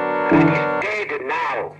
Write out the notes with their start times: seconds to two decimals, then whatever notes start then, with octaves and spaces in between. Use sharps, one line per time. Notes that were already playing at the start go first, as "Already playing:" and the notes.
Already playing: F#3 B3 D4 F#4 A#4
0.31 D3 E3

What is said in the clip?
and is dead now.